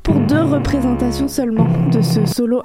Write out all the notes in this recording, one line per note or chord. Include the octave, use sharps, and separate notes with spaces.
G#2 D3 G3
A2 C#3
C#2
C3 E3 F3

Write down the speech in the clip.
pour deux représentations seulement de ce solo